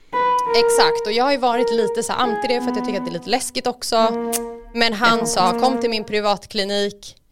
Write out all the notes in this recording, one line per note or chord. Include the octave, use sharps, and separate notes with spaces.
B4
A#4
A#4
G#4
B3
A#3
A#3
A#3